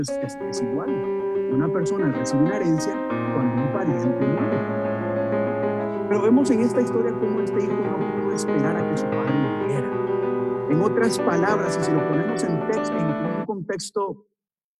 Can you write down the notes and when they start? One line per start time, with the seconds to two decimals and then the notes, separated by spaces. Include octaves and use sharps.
0.08 C#4
0.24 C#4
0.40 G3
0.56 G3
0.72 G3
0.88 G3
1.04 G3
1.20 G3
1.35 G3
1.51 G3
1.66 G3
1.83 G3
1.99 D#4
2.15 C4
2.31 C4
2.46 C4
2.62 C4
2.78 D#4
2.93 C4
3.10 A#2
3.26 C4
3.41 A#2
3.57 C4
3.74 A#2
3.88 F3
4.04 C#4
4.21 G#3
4.37 A2
4.52 G#3
4.68 C#4
4.85 A2
5.01 F3
5.16 C#4
5.32 G#3
5.47 G#3
5.63 G#3
5.79 E4
5.95 G3
6.11 B2
6.26 B2
6.43 G3
6.58 B2
6.74 B3
6.90 B2
7.07 B2
7.22 G3
7.37 G3
7.53 B2
7.70 G#3
7.85 D#3
8.01 G#3
8.17 D#3
8.32 G#3
8.48 G#3
8.64 D#3
8.80 D#3
8.96 C4
9.12 D#3
9.27 D#3
9.43 G#3
9.60 G3
9.75 B3
9.92 B2
10.07 G3
10.22 B3
10.39 B2
10.54 B2
10.70 B3
10.86 B2
11.02 G3
11.19 D4
11.34 G3
11.50 E3
11.66 D4
11.82 F#4
11.97 D4
12.13 D4
12.28 F#4
12.44 A3
12.61 D4
12.77 D4
12.92 A3
13.09 D4
13.24 E3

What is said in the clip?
es, es igual. Una persona recibe una herencia cuando un pariente muere. Pero vemos en esta historia cómo este hijo no pudo esperar a que su padre muriera. En otras palabras, y si lo ponemos en, en un contexto